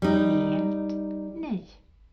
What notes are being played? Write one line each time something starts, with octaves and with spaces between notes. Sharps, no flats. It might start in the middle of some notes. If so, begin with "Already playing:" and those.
G3 D#4